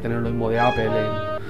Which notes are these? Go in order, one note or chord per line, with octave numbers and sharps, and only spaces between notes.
G#5
D#4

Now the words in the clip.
tener lo mismo de Apple